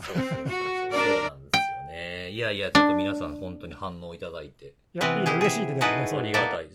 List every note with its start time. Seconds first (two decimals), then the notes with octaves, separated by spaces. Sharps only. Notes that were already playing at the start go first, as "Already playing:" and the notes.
0.17 C4
0.48 F#4
0.90 D4 A#4 D5
1.54 G5
2.75 D4
5.01 C3 E3 B3 C4 B4
5.26 E4 G4 G#4
5.41 G#4 E5
5.81 D#4 E4 F#4 G#4 A4 B4
6.34 A#3 B3 E4 A4 D5 E5